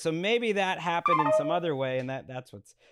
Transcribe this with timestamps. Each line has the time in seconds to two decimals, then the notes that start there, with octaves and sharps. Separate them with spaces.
1.06 D6
1.12 C6
1.19 A5
1.26 D#5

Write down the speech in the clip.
So maybe that happened in some other way, and that that's what's